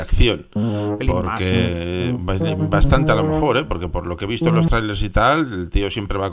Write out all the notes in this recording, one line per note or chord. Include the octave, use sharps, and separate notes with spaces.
G#2
A#2
G#2
A#2
B2
E3
D#3
D#3
D#3
C#3
D#3
E3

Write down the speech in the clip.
acción. Pelín más, porque bastante a lo mejor, ¿eh? porque por lo que he visto en los trailers y tal, el tío siempre va